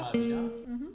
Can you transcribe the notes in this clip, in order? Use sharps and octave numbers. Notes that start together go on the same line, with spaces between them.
A#3